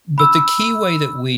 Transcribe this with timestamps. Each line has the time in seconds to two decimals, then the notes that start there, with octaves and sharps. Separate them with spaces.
0.18 B5 E6